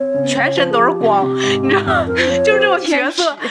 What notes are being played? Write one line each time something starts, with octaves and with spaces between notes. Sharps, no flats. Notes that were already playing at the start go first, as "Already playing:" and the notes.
Already playing: C4 C#5
C#3
C#3
C#5
F3 C5
G#4
F3
G4
C3
C3
G#2
G#2
F2
C4 A#4
C5
F3 C#5
G4 C5